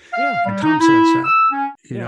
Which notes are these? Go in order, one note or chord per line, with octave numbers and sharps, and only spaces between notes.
F5
G3
D#4
E4
E6
C#4